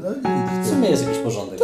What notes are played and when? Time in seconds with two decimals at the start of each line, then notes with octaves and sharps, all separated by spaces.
0.25 F#3 G#5
0.47 F#3
0.71 C#4
0.94 C#4
1.06 A4